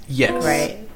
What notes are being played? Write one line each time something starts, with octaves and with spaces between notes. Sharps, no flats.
G#4
B3 F4
E4